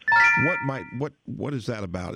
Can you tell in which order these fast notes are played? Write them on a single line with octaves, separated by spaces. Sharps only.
A6 A#5 F6 B6 D7